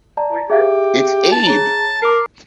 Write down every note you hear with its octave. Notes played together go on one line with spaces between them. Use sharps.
D5 A5 A#5
G4 G#4 E5 F5
A5
G#4 C#5 A#5
A#4 D6 C7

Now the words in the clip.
Who's this? It's Abe.